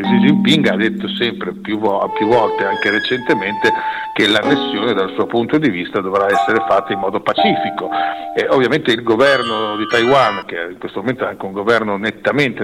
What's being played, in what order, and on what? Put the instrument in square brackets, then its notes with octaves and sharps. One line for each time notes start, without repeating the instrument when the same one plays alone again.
[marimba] G3 A#3
[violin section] A4
G#6
A5
[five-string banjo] B3 C#4 G#4
[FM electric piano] F5 G5 C#6 D#6
D#4 F5 G5
[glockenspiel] D6 D#6 G6 G#6 F#7
D6 F7 G7
F#6 B6 D7 F7
E6
B5 A6